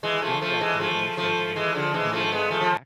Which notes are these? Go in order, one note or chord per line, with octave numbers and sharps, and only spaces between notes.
E3 G#3
F3 A3
F3 A3
E3 G#3
F3 A3
F3 A3
E3 G#3
D3 F3
E3 G#3
F3 A3
G#3 B3
F3 A3
F3